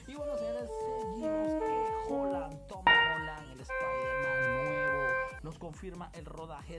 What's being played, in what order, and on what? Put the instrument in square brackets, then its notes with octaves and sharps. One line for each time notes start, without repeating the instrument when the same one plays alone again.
[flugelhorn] D5
A4
D#4
A4
C#4
[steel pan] A#5
[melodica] C5 G5